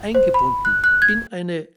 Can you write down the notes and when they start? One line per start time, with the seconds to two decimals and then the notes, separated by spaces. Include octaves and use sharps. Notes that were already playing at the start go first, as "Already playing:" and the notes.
0.15 C5
0.34 B5
0.65 F#6
0.84 F#6
1.02 G#6